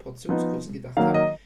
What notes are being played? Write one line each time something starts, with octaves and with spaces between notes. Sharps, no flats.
F3 B3 D#4
D#3 F#3 A#3 F5
D#5